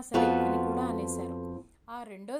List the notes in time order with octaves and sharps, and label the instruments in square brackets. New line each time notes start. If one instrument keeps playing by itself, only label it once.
[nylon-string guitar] F2 B3 F4 F#4 A4